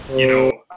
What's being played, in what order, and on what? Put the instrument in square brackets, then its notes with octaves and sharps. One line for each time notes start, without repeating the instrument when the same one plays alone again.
[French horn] C3